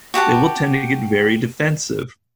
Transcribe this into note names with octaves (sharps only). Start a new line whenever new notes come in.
F#4 G4 F#5 A5